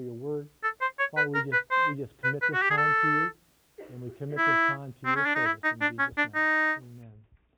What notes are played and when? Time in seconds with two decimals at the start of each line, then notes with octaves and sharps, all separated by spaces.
0.63 A4
0.81 C5
0.99 C#5
1.17 B4
1.35 A#4
1.53 B4
1.71 C5
2.24 B4
2.42 B4
2.54 F#4
2.62 G4
2.70 G#4
2.77 A4
4.38 E4
5.06 C4
5.16 C#4
5.25 D4
5.35 D#4
5.45 E4
5.64 D#4
5.81 D4
5.99 C#4
6.17 D4
6.35 D#4